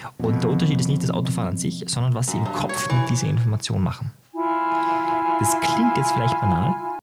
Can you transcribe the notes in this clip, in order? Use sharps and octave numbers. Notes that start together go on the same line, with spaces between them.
F2 B2
F#2
G2
C#5
E3
E4 F4 G#5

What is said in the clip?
Und der Unterschied ist nicht das Autofahren an sich, sondern was sie im Kopf mit dieser Information machen. Das klingt jetzt vielleicht banal,